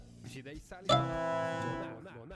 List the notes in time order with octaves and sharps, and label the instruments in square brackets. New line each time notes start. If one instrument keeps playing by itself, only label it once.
[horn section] E3 C4 E4 [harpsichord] D5 E5 F5